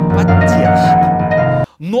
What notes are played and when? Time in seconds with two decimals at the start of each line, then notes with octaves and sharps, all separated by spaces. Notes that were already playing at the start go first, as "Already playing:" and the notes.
Already playing: A#1 D#3 A#3
0.10 F#2
0.28 F#2 F5
0.41 D#5
0.47 A#3
0.52 F5
0.64 F#2 F#5
0.83 G#1
1.01 G#1
1.19 G#1
1.31 D#5
1.37 F1 F5